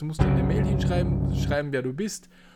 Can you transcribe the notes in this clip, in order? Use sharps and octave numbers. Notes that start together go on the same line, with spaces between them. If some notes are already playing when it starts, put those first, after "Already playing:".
G1 C2 C#3 F#3